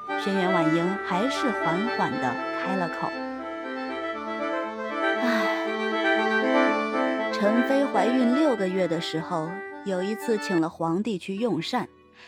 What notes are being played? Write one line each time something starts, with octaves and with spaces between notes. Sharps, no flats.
D4 G4 G5
A4 A5
G4 G5
E4 E5
D4
G4
D4 D5
E5
D4 G4 D5
D4 E4 E5
G4 G5
G4 A4 A5
G4 G5
C4 A4 A5
E4 A4
C4
E4 A4
C4
E4 A4
C4 G4 G5
A4 A5
E4 G4 A4 G5
E4 E5
A3 D4 D5
E4 E5
D4 E4 A4 D5
C5
A3 A4
C5
E5
D4 E4 A4 D5
G4 G5
A3 E4 E5
E4 A4
A3 G4 G5
G4 G5
E4 A4 E5
G4 G5
A3 G4 G5
G4 G5
C4 E4 A4
D4 D5
A3
C4 E4 A4
A3 E4 E5
C5
C4 E4 A4 C5
G4 G5
A3 G4 G5
D4 D5
C4 E4 A4 E5
G4 G5
D4 E4 E5
E4 E5
G4 G5
E4 E5
D4
G4
D4
G4
D4
G4
D4 A5
A4 A5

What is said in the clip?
轩辕婉莹还是缓缓的开了口：“唉，陈妃怀孕六个月的时候，有一次请了皇帝去用膳，